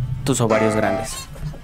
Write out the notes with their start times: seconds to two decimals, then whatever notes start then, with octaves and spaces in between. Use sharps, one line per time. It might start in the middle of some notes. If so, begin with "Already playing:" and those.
0.50 G#2 F3 A3 C4 E5
0.83 A#2 E5 G5